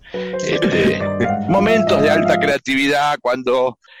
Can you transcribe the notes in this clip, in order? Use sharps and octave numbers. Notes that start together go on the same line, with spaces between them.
F#3 B4
C5
D#3
D5
G2 D#5
G2 D5
F5
G#2 F#5
F5
F3
E5
G#2 D#5
E5
F3
F5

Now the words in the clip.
este, momentos de alta creatividad cuando